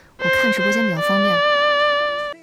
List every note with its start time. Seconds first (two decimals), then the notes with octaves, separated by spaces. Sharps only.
0.21 C5
0.60 C5
1.00 D5